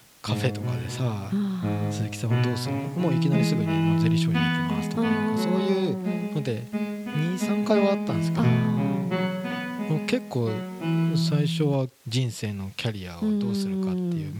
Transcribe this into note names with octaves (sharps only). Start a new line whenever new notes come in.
G#2
B2
G#2
B2
C#3
E3
G#3
E3
B3
G#3
B3
F#3
G#3
G#3
B3
G#3
G#3
E3
B2
C#3
F#3
B3
G#3
F#3
E3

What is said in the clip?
カフェとかでさ鈴木さんはどうするの？もういきなりすぐにもうゼリー精進行きますとかうんなんかそういうので 23回はあったんですけあどー。もう結構最初は人生のキャリアをどうするかっていううん。